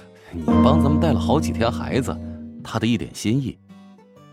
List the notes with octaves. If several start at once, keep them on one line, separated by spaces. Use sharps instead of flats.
F2 A#3 D#4 C5 C6